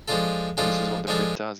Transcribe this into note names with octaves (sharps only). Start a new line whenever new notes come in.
F3 G#3 D4 F4 A4
F3 G#3 D4 F4 A4
F3 G#3 D4 F4 A4